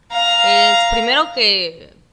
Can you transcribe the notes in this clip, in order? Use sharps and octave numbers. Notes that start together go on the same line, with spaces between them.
F5 A#5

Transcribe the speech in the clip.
Es primero que